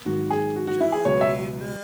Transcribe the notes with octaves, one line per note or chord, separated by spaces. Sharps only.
G#1 G#2 D#3 F#3 F#4
G#4
F#4
F#4
E4
G#4
C#2 B2 F#3 C#5
E5